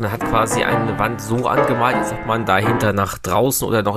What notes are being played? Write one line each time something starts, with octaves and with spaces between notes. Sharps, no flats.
G2 C3 D#3
D2 A#2 B3
C#2 D4 G5
B3 D4 D#4 G#4 A4 C#5
D#2 G#3 E4 C5 F5
A#1 G2 C3 G3 F4 A4